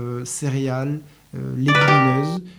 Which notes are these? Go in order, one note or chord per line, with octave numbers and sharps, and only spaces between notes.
D5
B4
A#4
G4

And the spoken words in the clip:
céréales, légumineuses,